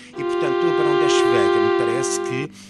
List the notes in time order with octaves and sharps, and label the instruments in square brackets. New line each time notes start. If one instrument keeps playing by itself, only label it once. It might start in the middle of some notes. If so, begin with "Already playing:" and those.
[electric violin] F4 G4